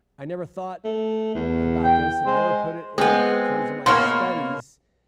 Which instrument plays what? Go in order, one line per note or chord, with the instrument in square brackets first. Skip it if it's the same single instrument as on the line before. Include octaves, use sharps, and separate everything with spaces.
[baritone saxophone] A3
E2
[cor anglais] G5
[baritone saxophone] G#3 [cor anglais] C5
[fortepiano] G#3 [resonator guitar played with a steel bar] B3 C4
[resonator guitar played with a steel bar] B2 A#3 C#5 [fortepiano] C6 F6